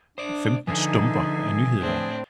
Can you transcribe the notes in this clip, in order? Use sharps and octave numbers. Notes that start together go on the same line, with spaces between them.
D4 C5 D5 D6 D#6
D3 F3 D#4 G#4 B4 E5 G#5
A2 C4 D4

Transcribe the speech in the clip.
15 stumper af nyheder.